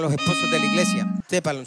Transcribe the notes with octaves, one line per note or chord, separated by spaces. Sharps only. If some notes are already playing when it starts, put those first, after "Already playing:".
C#4 D#5
A#3
G#3
F#3